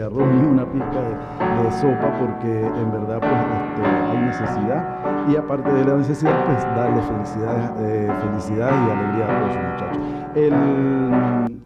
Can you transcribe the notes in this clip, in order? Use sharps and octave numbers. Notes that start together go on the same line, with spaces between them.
F#2 E3 A3 C4 F#4
E1 D2 D3
A1 A2 F#3
B2 A3 E4
F#2 D3 F#3 A3
F#1 E2 B2 A3 D4
A1 G2 F#3
C2 B2 F#3
E2 D3 G3 D4 A4
E2 D3 G3 D4
C2 B2 F#3 C4 G4
E1 E2 D3
A1 A2 F#3
G1 F#2 D3
C2 C3 F#3
C2 B2 G3 B3 F#4
E1 D2 D3 F#3
C2 B2 F#3 B3 E4
B1 B2 G3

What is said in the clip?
arroz ni una pizca de, de sopa porque en verdad pues este, hay necesidad y aparte de la necesidad, pues darle felicidades, eh, y alegría a todos esos muchachos. El,